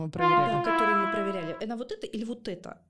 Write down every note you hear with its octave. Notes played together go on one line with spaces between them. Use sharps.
F4
E4